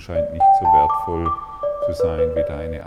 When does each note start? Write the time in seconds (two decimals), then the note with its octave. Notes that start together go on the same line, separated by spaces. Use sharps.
0.15 D5
0.40 G5
0.65 A5
0.90 D6
1.26 D6
1.63 D5
1.82 D5
2.00 B4
2.18 B4
2.36 D5